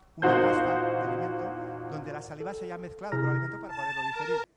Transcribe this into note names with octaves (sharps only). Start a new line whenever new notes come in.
E2 A#2 D#4 F#4 C5 G6
A4
C3 E4 G#4 A#5 F6 A#6
A5
A#4